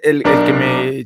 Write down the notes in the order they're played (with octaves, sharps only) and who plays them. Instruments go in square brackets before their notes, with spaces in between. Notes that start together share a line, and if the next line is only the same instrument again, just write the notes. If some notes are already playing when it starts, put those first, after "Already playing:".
[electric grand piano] B1 D4 A#4 D5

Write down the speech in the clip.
el, que me